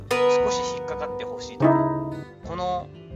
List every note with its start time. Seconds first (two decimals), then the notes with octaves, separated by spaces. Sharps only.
0.11 B3 A#4 B4
1.60 C#3 D#4 E4